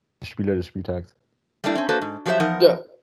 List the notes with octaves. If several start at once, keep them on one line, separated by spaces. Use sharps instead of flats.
G3 A3 A#3 D4 E4
C4 C#4
A#3 D4 F#4 A4 B4 C5
G#2
F3 F#3 G4 A4 C5 E5
E2 F3 D#4 A#4 F#5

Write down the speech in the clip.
Spieler des Spieltags. Ja,